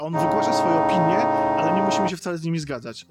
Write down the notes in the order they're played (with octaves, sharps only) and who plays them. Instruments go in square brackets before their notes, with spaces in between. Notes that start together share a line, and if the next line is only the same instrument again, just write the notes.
[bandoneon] A2 C#3 D#4